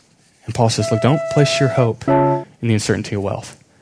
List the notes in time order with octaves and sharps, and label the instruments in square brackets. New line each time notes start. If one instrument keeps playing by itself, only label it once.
[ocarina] E5
[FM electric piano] C#3 E5 [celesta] F4 C#5 A5